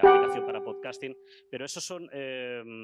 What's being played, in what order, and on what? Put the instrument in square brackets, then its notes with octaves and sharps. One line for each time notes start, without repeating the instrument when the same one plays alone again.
[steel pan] G4 F#5